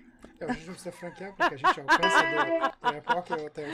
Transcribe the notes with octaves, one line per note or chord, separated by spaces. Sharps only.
E4 G4 B5 G#6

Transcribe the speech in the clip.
É, a gente não precisa franquear, porque a gente alcança do, do época até o